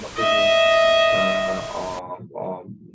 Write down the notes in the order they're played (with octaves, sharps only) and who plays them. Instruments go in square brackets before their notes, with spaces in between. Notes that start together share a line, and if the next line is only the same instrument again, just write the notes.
[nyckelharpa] D#5 E5